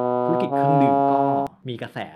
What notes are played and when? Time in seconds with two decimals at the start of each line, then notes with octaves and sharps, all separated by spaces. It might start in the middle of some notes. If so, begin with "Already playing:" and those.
Already playing: B2
0.51 C#3